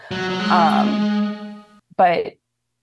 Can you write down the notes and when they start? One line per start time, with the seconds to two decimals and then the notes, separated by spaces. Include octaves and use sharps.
0.11 F#3
0.30 F#3
0.39 G#3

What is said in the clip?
um, but